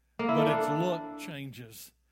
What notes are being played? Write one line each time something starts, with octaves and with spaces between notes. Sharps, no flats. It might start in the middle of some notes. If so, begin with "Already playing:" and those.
A#3
E4
A4
D4